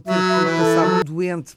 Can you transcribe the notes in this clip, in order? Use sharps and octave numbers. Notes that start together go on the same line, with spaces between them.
F#3 E5
B4
E3
A4
F#3